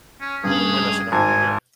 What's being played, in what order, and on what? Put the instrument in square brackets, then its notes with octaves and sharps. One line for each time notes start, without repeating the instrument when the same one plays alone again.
[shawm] C#4
[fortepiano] G2 C#3 [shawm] G#4
[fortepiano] G#1 [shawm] G#5